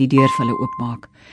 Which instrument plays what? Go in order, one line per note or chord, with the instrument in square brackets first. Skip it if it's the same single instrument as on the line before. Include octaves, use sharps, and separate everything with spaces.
[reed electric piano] C6